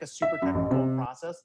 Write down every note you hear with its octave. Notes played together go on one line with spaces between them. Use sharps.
E5
F#2
A1
C3